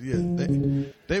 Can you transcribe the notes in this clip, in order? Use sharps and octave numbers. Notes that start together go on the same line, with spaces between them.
F3
C#3
C#3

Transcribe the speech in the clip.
yeah. They, they